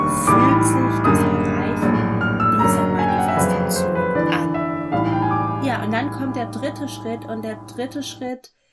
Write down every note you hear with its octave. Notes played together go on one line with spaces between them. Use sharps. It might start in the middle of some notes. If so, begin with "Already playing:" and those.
Already playing: F1 D#2 D3 G3 C#6
B1 A2 E3 G3 D6
F#1 F#2 D3 G3 D#6
A#1 A2 F#3
F6
E6
F#1 F#2 D3 F#3 A#5
G#5
G5
F#5
E5
F2 C#3 F#3 B4
C5
B4
G1 G2 E3 D5
E5
B1 A2 E3 G3 F5
G5
G#5
D6